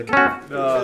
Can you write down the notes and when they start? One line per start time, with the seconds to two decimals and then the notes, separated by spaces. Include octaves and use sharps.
0.09 A4
0.13 C#4
0.17 F#4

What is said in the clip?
a cap. No.